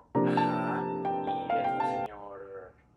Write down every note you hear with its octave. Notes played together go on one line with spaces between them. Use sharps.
C3 F3 A#3 D4 A#5
A5
G5
G5
F5
G5
A5